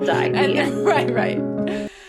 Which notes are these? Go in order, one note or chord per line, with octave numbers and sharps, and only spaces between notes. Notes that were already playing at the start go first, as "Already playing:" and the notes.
Already playing: G#3 C#4 G#4
B2
G#3
C#4
G#4
B2
G#3
C#4
G#3